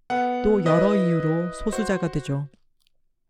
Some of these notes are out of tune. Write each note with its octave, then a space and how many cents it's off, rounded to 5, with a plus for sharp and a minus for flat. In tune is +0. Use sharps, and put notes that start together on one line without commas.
B3 +0 A4 +0 F#5 +0
E4 +0 B4 +0 D#5 +0
F#4 +0 C5 +10